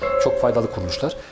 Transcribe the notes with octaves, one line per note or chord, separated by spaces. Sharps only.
C5 C#5 E6 C7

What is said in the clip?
çok faydalı kuruluşlar.